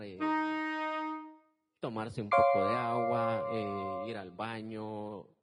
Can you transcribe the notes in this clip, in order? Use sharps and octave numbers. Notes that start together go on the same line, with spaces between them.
D#4
C#5 F5 C6 D6 C7